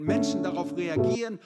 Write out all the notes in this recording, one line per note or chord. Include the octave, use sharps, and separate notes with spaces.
D3 A3 C#4
B2 A3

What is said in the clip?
Menschen darauf reagieren,